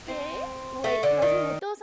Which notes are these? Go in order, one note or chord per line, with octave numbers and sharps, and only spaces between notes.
C4
A3
D3
D#3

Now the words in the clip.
qué, güey, los métodos